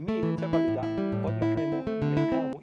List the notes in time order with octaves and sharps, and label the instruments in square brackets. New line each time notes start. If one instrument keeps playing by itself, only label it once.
[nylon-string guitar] A3
E3
E3
E4
A2
E4
G3
A2
A2
E4
E4
C4
A3
D3
E4
C4